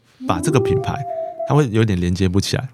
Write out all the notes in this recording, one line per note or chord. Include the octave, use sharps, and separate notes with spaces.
C4
D4
E4
F4
G4
F5
E5
F5
E5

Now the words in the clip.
把这个品牌。他会有点连接不起来。